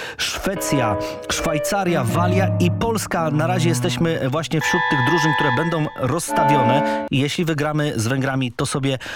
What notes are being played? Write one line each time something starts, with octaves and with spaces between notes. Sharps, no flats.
D#4 G#4 B4 C#5 D#5
A#4 D5
F#3 F4
G#2 F3 D4 D#5
B2
B4 G#5 A5
C#3 A3 D4